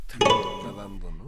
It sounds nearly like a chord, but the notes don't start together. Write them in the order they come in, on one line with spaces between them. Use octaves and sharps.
G#4 C#4 B4